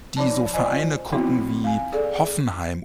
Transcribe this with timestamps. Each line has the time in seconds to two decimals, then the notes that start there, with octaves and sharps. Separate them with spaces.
0.17 F3 D#4 D5 A5
0.53 F4 C5 D5 D#5 G#5
1.12 F3 B3 C4 D#4 E4 F#4
1.64 F5 G#5
1.93 G#4 A4 D5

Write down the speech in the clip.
die so Vereine gucken wie Hoffenheim